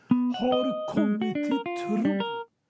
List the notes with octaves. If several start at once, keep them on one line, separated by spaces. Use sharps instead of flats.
B3
F#5
D#5
G#3
F#4
D4
A#4
F4
G3
A#4